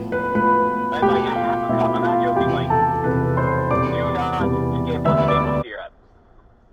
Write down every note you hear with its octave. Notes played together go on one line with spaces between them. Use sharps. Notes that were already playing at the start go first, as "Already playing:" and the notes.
Already playing: A2 F3 B3
B4 B5
A2 F3 B3 B4 B5
B2 A3 G4 G5
F4 F5
B2 A3 E4 E5
F4 F5
E2 C3 F3 G4 G5
A4 A5
E2 C3 F3 B4 B5
C5 C6
E2 C3 G3 B3 D5 D6
E2 C3 G3 B3
D2 D3 G3 B3 E5 E6
D5 D6